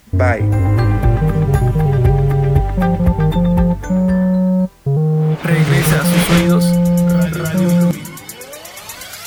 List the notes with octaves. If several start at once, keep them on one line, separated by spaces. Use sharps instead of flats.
F#2
G#2
F#2
G#2
A#2
G#2
A#2
D#3
D#3
C#3
B2
D#3
C#3
B2
C#3
F#3
F3
F3
D#3
F3
F#3
C#3
D#3
D#3
C#3
D#3
F3
F3
F#3
F3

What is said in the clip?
Bye. Regresa a sus oídos Radio Blooming.